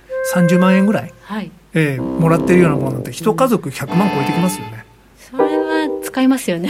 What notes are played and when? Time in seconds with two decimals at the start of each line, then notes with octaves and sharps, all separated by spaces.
0.10 C5
1.98 C2
2.28 G1
3.20 E3
3.88 G2 C3 A3 B3 G#4 A4
5.39 D#4 G4 A#4 B4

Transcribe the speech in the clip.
30万円ぐらい、はい。えー、もらってるようなものなんて、1家族100万超えてきますよね。それは使いますよね。